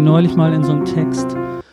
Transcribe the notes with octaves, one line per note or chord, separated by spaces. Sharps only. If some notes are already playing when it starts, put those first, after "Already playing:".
Already playing: C3 C4 F4
F#3
C3
C4
F4
F#3
C3
C4
F4